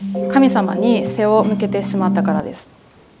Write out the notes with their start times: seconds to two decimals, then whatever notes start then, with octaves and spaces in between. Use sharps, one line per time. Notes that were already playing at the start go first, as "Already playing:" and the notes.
Already playing: G3
0.15 A#3 G4 C5 F5
0.45 G3
0.76 A#3 G4 C5 F5
1.07 C3
1.37 G3 A#3 D#4
1.69 C3
1.99 G3 A#3 D#4